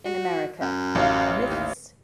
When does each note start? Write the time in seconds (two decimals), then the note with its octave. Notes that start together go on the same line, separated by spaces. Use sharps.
0.05 F#4
0.61 F#2
0.95 A1 F5
1.49 D#2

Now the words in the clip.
in America Myths,